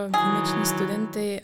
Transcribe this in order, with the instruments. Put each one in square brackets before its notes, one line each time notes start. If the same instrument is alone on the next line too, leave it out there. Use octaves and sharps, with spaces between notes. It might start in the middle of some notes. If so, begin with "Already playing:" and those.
[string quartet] D#3 E3 F#3 [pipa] G#4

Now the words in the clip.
výjimeční studenty